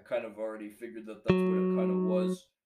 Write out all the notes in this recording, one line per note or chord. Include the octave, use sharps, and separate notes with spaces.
F#3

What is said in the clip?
kind of already figured that that's what it kind of was.